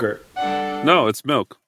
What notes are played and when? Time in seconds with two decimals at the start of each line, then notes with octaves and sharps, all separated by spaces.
0.37 G3 D4 A4 D5 F#5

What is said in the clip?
yogurt. No, it's milk.